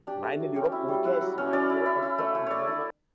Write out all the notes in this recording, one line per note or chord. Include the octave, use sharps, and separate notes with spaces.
D4 G4
A3
F#3
C#4 G4
E4
G3
E4 F#5
F#3
C#4
C#4 D5
E4
E4
E4
A3
A3
A3 C#5 D5
A3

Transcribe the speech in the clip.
مع إن ال Europa وكاس ومع إن ال Europa League طبعا مهمة.